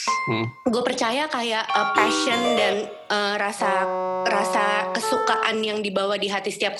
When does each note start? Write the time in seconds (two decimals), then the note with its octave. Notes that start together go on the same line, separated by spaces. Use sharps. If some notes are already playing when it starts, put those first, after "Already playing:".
0.07 C6
1.70 G5 C#6 F6
1.96 D#4 G4 B4
2.31 F#2 F4 F5 C6
2.45 A#4 D5 D#5
2.57 A#2 C#5 F#5
3.60 F#3
5.02 A4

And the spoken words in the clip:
hmm. gue percaya kayak uh, passion dan uh, rasa rasa kesukaan yang dibawa di hati setiap